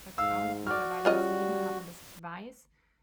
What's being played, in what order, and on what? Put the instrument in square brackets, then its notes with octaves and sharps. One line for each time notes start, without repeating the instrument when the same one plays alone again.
[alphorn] G#2 [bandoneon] F5 [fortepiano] E6
[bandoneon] F#4 [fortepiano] D5 F6
[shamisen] C#3 F4 D#5 [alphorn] G3